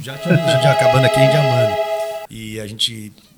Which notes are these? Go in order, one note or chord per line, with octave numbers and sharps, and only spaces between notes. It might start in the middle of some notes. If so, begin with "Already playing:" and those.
G#4 E5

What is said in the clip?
Já te manda, a gente já acabando aqui, a gente já manda. E a gente